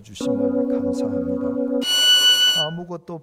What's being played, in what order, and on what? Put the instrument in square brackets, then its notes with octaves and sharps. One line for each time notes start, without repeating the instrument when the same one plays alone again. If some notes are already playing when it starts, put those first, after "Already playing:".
[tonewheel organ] B3 C#4
[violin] F#6